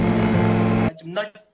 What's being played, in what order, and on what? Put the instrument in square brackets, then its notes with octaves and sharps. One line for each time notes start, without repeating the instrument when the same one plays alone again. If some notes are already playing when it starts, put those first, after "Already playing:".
Already playing: [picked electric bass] A#1 A2 F3
A2 F3